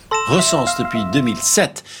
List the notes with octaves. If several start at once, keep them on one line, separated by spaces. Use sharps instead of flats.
A4 C6 E6 A#6 E7
E5
F5
F5
E5